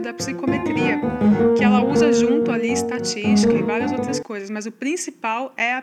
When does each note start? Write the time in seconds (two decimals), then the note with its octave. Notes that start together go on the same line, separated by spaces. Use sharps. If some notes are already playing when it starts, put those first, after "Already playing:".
Already playing: F4
0.20 F3
0.47 D#2 F4
0.66 D#4
0.75 D#3 F#3
0.84 D4
1.02 D#2 B3
1.21 G#3
1.30 D#3 F#3
1.39 A#3
1.59 D#2 G#3
1.77 A#3
1.86 D#3 F#3
1.95 A#3
2.13 D#2
2.41 D#3 F#3
2.68 F#2
2.97 D#3 F#3
3.24 F#2 G#3
3.43 A#3
3.52 D#3 F#3
3.61 A#3
3.80 F#2 D4
3.98 B3
4.07 D3